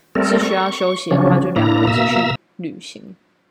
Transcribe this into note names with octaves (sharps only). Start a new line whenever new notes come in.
G3 A3 C4 A4 A#4
C#6
C#3 F3 F#3 C#4 D4
A2 A#3 D4 E4 A#5
B2 A#3 E5 A#5 E6